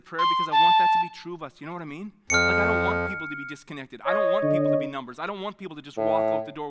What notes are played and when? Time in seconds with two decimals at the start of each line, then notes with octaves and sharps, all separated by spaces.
0.19 C6
0.52 A5
2.30 F2 F6 C#7
4.04 C#5 D#5
4.43 D3
5.97 A2